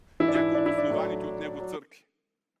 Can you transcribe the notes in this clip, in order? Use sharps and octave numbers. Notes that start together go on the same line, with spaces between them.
G#2 E3 E4
D4
E4
D4
E4
D4
A2 F#3
F#3